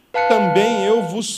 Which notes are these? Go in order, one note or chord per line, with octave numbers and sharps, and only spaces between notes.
B4 F5 A5 F#6 C#7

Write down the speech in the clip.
também eu vos